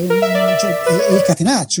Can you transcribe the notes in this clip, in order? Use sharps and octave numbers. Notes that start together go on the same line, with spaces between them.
A#4
E5
D5
E5
B4
C#5
D5